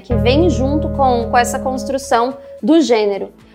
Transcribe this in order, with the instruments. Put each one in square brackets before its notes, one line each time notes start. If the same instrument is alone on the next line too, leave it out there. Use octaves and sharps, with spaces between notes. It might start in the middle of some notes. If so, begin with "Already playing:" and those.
[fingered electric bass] D#1 [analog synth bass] G#3 [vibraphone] C#5